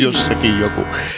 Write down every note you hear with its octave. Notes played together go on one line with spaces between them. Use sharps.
E1 E2 D3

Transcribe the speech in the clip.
jossakin mm. joku.